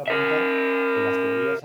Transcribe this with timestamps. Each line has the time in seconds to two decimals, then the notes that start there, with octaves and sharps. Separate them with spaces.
0.08 A#4 E5